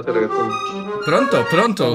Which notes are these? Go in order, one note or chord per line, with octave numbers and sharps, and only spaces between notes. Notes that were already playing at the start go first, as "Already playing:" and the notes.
F3
G4
D#6
G3
G#3
F6
C#5
A#4
A#5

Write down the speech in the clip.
ese reggaetón? Pronto, pronto.